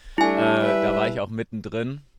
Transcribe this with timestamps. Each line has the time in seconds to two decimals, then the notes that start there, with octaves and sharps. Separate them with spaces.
0.18 G3 A3 D4 E4 G#5
0.60 B4 E5